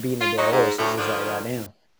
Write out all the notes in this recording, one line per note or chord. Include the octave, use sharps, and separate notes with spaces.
F4
A#2 F#3 D#4
G#2
D2 A2
D3 D#3 F3 D4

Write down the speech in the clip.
beating a dead horse. It's just like, God damn,